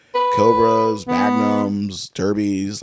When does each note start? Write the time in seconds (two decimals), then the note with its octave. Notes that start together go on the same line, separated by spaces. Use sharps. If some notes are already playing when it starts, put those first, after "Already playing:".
0.15 B4
1.08 B3